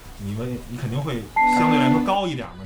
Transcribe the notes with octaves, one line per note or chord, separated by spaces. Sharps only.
B3 D4 A5 C7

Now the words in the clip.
你会你肯定会相对来说高一点嘛。